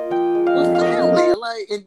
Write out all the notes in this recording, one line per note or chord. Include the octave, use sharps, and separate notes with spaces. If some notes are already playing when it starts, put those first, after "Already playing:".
Already playing: A#3 F4 D#5
F3 G5
G#3
F5
D4
F5
A#3 D#5
D#4
F4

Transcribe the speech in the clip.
Mhm. family, like,